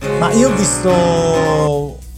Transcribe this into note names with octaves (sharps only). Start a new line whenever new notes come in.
C#3 F3 G#3 C#4 F#4
B2 F#3 A3 D4
F#2 D#3 F#3 B3 E4
F3 G#3 C#4 F4 A#4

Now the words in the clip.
Ma io ho visto